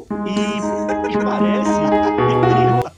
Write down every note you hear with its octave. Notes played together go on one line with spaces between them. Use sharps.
G#3
G#3
D#4
G#4
G#3
G#3
D#4
G#4
B2
F#4